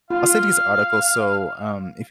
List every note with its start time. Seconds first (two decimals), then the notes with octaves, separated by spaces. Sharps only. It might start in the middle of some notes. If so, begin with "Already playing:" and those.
0.10 F4 F5